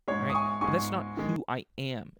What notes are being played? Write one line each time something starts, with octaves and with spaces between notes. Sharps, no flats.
G#2 G#3 C#5
D#6
G#5 C#6
G#2 G#3 G#5 C#6
D#3 G#3